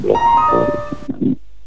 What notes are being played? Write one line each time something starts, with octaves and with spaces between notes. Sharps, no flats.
A#5
C6
D#6
D5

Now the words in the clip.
brotten på liksom, men